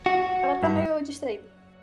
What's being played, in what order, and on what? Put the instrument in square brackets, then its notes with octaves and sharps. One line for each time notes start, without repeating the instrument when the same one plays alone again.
[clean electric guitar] F#4
G2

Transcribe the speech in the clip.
Ela tá meio distraída.